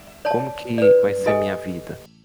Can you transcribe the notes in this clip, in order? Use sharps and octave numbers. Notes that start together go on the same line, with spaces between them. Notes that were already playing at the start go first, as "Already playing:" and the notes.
C#5 D5 A5
B4 D5
G4 A4 D#5 G#5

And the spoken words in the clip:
Como que vai ser minha vida?